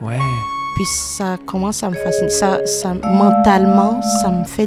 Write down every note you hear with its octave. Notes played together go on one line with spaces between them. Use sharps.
C#6
G#4 C#5 D#5
G#3 A3 D5 F5 E6